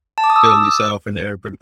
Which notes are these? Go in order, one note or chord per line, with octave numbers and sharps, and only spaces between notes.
A5
D6
D#6
E6